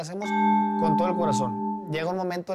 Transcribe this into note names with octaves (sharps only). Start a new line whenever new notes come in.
G#3 D4 G4 A5